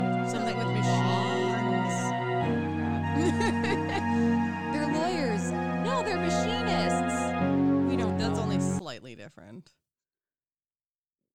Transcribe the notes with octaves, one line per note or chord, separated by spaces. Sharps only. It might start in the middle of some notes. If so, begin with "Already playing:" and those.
Already playing: B2 F#3 B3 F5
B5
A#5
B5
F#2 D#3 A#3 G#5
A#5
A#5
A#5
G#5
F2 F3 B3
D#5
F5
F#2 C#3 F#3 C#4